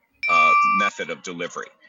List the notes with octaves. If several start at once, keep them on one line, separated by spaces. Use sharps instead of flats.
D7
D6
D7